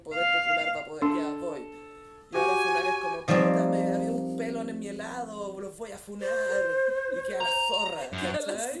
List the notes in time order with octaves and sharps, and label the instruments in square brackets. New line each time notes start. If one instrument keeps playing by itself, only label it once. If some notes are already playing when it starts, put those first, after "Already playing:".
[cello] F5
[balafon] D4 [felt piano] A4
[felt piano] F#4 G4 [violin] G#5
[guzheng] D#3 F3 G3 A#3 C4
[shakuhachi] C5
[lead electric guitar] A#5
F#2